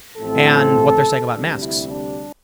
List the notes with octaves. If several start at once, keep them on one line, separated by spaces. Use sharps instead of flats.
A1 A2 F3 A3 C4 A4
D2 C3 G3 D4
E4
D4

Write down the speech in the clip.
and what they're saying about masks.